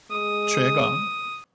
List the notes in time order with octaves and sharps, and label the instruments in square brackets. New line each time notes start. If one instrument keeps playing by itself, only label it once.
[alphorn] G#3 [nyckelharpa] D#6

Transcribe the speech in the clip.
죄가